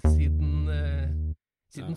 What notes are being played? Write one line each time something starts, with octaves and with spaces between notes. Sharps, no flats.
D#2